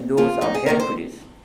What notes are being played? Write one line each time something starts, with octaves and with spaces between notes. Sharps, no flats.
F3 A#3 F4
F2 D#4
G#4
C3 D#3 A#3 A#4
C5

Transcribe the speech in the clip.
those of Hercules.